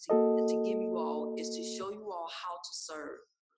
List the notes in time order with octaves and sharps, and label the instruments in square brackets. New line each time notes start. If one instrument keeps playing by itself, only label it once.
[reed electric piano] A#3 F#4 A4 D#5